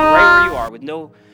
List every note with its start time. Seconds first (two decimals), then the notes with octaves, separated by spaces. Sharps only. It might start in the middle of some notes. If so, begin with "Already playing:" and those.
Already playing: D#4
0.16 F4